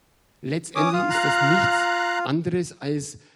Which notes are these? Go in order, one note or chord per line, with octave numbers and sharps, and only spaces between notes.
E3 C#4 D6 D#6
F4
F5 A#5 F#6